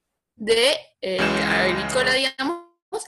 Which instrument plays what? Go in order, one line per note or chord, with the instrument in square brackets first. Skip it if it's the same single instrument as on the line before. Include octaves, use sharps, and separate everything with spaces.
[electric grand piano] C#2 C#3 E3 G#3 G6 E7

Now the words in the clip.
de eh, agrícola, digamos,